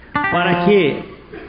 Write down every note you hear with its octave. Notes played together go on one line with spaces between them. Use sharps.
D4
G4
F3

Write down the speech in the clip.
para que